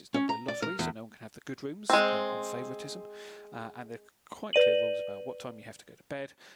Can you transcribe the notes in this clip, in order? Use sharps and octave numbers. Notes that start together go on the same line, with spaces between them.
C#4
A#5
D5
A#4
E2
G#3 C4
B4 D5 D#7 F#7